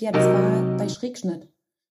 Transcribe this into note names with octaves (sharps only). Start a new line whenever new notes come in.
C3 F#3 D#4 G4 A#4